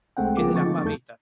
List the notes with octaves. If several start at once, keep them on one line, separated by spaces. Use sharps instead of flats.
C2 G#3 A3 C4 F#5 G5
C#3 F3 A#3 F4 G#4 D6
D3 F3 C4 C#6 A6
D#4
E2 A3 A4 G6